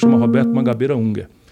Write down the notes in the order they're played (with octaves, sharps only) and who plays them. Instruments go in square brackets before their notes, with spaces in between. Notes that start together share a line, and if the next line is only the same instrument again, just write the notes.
[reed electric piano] A#3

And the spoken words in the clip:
chama Roberto Mangabeira Unger.